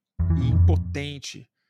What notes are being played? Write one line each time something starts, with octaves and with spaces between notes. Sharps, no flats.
E2
E3
A#2
F2